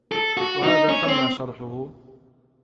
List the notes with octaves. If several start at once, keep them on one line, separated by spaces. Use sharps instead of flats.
A4
F#4
D#4
C#4
C4